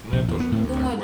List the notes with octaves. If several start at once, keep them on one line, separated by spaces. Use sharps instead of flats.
A#1
E2
B3
A2
D2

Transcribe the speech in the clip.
Ну, я тоже так Думаю, да.